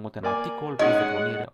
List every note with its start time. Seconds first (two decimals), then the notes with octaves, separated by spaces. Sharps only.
0.23 A#3 D5 G#5
0.79 G#3 C#4 D#4 D#5 F#5